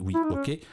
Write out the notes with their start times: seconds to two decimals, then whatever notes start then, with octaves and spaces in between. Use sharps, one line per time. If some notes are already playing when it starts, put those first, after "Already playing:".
0.14 E4
0.24 D#4
0.33 C#4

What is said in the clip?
Oui, ok,